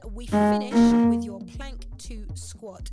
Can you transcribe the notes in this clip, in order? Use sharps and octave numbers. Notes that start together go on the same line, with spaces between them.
G#3
A#3